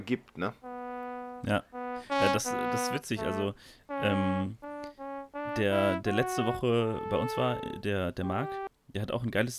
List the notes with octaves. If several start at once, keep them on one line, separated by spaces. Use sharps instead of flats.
B3
B3
C#4
B3
A3
C#4
D4
C#4
D4
E4
F#4
A4
G4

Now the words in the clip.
gibt, ne? Ja, ja das, das ist witzig. Also, ähm, der, der letzte Woche bei uns war, der, der Marc, der hat auch ein geiles